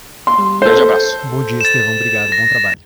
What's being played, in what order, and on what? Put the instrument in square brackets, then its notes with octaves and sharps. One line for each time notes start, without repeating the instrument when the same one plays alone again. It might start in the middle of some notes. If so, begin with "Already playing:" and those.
[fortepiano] C6
A4 C5
[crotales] A6 E7
A#6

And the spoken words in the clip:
E Um grande o- abraço. Bom dia, Estevão. Obrigado. Bom trabalho.